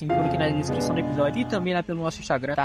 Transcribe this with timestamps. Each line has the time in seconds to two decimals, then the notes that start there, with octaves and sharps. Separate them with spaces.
0.09 F2 C#3 F3 F5
0.68 B2 G#3 B3 D4